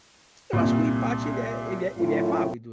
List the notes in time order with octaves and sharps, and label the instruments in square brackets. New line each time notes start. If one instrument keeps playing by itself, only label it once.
[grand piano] C2 A#2
[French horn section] F#2 A2 F4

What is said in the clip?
Eu acho que o empate ele é, ele é, ele é válido.